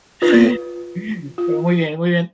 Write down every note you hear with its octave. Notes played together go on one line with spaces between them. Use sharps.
F4 B4
F4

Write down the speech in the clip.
Pero muy bien, muy bien.